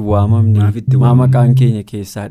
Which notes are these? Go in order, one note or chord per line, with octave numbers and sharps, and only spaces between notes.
G2
G#2
C3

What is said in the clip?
waamamne maa maqaan keenya keessaa